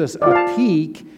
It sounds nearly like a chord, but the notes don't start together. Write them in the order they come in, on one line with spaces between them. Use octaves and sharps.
D5 F4 F5 A5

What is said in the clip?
us a peek